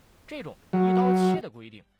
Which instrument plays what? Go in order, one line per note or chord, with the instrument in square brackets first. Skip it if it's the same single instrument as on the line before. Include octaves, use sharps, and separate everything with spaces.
[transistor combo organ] F#3